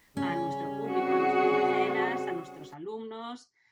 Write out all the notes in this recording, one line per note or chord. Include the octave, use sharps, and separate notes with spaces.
C#3 G3 C#4
C#3 G3 C4 F#4 G#4